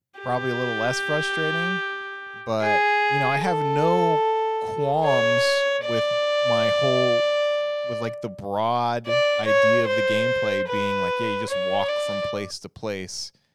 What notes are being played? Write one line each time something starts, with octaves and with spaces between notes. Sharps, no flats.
G4
G#4
A4
C#5
D5
D5
C#5
C5
B4
C#5
D5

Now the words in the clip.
probably a little less frustrating, but you know, I have no qualms with my whole with like the broad idea of the gameplay being like, yeah, you just walk from place to place